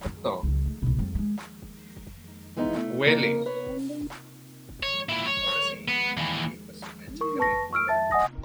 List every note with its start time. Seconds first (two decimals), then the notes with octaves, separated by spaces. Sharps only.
0.05 F#2
0.43 C#2 F#3
0.66 A3
0.82 C2 B2
0.98 F2 G3
1.15 G3 G#3
2.57 E3 G#3 B3 D#4
2.77 A3
3.05 F2 C#3 A#3 A#4
3.46 B4 C#5
4.83 C#5
5.09 A#2 E4
5.26 C#5
5.88 B3
6.17 D#2 E3
7.21 A#4 C#6
7.39 B4 A5 C#6 A#6
7.73 C#6 E6 F6 D7
7.88 E5 A5 A6
8.11 D#5 F#5 G#5 D#6 A#6